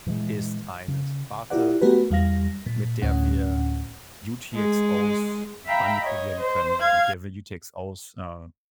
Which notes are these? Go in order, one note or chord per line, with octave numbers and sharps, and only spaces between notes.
A#2 E3 G3 G#3
C#3
E4 F4 G4 A#4 D5 F#5
A3 B3 F#4 G4 A#4 B4
E2 G3 F5 A#6
A#2
D2 A2 C#4 F#5
G#3
E5 F5 G5 A#5 B5
C#5 D#5
C5
F5 G#6